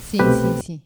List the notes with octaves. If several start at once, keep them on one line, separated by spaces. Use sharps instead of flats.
C2 B2 A3 C4 G4 B4